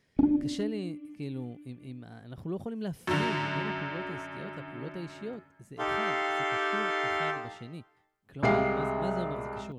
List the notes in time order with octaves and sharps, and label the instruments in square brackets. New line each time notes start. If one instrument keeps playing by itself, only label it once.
[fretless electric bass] C#4 D4
[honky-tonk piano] F#2 D3
[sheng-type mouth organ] D#4 G4 A4 F5 C6
[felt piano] C2 G#3 G4 F5 C7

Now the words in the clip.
קשה לי, כאילו, אם, אם אנחנו לא יכולים להפריד בין הפעולות העסקיות לפעולות האישיות, זה אחד, זה קשור אחד בשני. כלומר, מה, מה זה אומר זה קשור